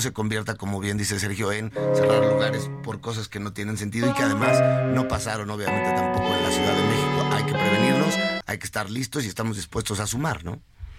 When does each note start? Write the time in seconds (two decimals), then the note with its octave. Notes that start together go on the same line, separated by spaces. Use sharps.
1.76 G#2 C#3 F3
4.03 C#4
4.42 C3 C5 D#5 E5
5.67 F#3 B3 A5
6.21 D3 G#4 A4
7.55 F#3 G3 E4 G#4 C5
8.07 E5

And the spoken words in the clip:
se convierta, como bien dice Sergio, en cerrar lugares por cosas que no tienen sentido y que además no pasaron obviamente tampoco en la Ciudad de México. Hay que prevenirnos, hay que estar listos y estamos dispuestos a sumar, ¿no?